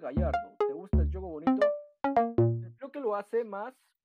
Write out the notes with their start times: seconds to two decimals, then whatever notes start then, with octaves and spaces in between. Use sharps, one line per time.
0.17 D2
0.34 F5
0.61 G#4
0.93 D2
1.47 C4
1.62 D5
2.04 C#4
2.17 A#3
2.38 A#2